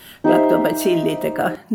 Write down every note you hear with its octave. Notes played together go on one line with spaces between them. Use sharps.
D#4 G4 C5 E5